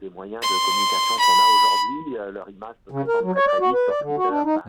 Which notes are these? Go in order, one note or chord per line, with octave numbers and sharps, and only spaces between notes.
C6
B5
C#3
A#4
F#3
C#5
D5
F#4
B4
D5
D3
F#4
D4
D#4